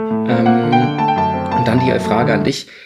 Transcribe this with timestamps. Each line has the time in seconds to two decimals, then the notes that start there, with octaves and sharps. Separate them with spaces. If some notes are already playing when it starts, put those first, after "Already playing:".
Already playing: A3
0.10 A2
0.28 C4
0.46 A#3 F#5
0.63 D3
0.72 G5
0.82 D3
0.98 A3 A5
1.08 G5
1.16 F#2 A5
1.34 C4
1.51 A#3 A5
1.69 F#2
1.78 A5
1.87 F#2
2.04 A3
2.22 D3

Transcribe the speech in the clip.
ähm, und dann die Frage an dich,